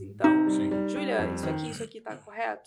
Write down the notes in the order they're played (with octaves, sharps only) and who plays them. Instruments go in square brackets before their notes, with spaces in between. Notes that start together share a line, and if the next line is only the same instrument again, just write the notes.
[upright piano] C3 [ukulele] D#4
[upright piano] G3
G3
G3
F2
D#3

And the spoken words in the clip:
Uhum. Então. Júlia, isso aqui, isso aqui tá correto?